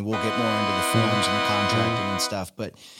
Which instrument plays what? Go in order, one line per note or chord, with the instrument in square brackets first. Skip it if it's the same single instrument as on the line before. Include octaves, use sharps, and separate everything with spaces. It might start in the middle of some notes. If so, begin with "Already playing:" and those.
[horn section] C4 E4 B4 D#5 F#5 C6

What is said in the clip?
We'll get more into the forms and the contracting and stuff. But